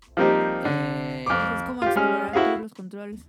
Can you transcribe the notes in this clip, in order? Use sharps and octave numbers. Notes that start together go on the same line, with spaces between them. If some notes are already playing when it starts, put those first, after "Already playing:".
F3 G3 A#3 C4 D#4 G4
D3
F2 D6
F4 G4
G3 G#3 C#4 F6
E4 F#4 G#4 F5